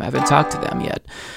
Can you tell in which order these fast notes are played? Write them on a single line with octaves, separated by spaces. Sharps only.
D4 G4 B3 G#4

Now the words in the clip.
I haven't talked to them yet.